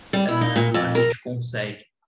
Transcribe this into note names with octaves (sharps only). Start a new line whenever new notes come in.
G3
E4
D#4
A#2
F2
A#4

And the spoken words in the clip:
é, a gente consegue